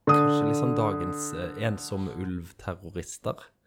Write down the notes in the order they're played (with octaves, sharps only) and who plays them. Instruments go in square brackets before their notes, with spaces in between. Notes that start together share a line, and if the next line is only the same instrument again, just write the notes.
[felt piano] D3 D#6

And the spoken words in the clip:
kanskje litt sånn dagens eh, ensomme ulvterrorister.